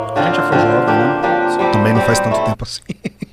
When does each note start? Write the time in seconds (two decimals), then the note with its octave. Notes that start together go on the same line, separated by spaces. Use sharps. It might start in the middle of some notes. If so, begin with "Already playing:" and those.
Already playing: A2 A#3
0.16 D3 F3 C4 F4
0.52 D3 F3 C4 F4
0.88 F3 A#3 D4 G4
1.23 F3 A#3 D4 G4
1.59 G3 C4 G4
1.95 G3 C4 G4
2.31 A3 E4 A4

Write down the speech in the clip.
A gente já foi jovem, né? Sim. Também não faz tanto tempo assim.